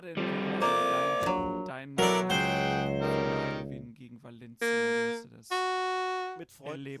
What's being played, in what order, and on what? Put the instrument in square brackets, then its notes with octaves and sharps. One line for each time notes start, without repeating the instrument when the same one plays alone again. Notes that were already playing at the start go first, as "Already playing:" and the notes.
[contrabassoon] F2 [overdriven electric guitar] F3 G3
[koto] A#3 [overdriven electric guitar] C5 D5 [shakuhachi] D6
[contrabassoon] A#1 [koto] F#3
[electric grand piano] F#3 [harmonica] E4 A4 F#5 [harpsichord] A#4 D5
[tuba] C#2 [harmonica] G#4 F#5 G5 [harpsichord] C5
[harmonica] D#3 G3 A#4
[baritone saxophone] A#3
F#4